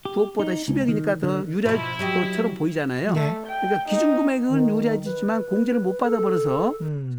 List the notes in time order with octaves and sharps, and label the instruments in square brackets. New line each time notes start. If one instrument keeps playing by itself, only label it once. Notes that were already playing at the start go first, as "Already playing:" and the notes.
[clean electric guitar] G4
D#4
C#2
D#3
D3
[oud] B2 F3 [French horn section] E4
[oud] F#3 G4 D#5
[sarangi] A3
G5
D#4
[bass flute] D#3
B4
A4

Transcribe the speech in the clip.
9억보다 10억이니까 더 유리할 것처럼 보이잖아요. 네. 그러니까 기준 금액은 유리하지만 공제를 못 받아버려서 음.